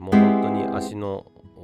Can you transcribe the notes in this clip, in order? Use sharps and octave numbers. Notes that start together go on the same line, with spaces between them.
G#3 B3 C4 E4 G4